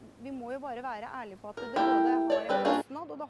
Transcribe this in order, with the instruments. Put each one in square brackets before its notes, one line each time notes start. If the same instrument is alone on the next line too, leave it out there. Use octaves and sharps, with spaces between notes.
[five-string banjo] A#4
A3 E4 G4 A#4
C#5 D5
G3 C4 B4 D5
A#3 C#4 D4 F4 G#4